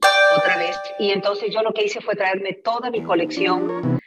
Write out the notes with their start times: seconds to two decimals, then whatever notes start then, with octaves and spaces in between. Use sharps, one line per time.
0.03 D5 G5
2.95 E2
3.19 D#2
3.37 F3 D4
3.69 A#4 C#5
3.83 G#2 C3 E3 B3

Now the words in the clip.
otra vez. Y entonces yo lo que hice fue traerme toda mi colección